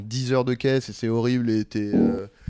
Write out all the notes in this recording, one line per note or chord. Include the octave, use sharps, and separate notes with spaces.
D#1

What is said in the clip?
10 heures de caisse et c'est horrible et t'es euh,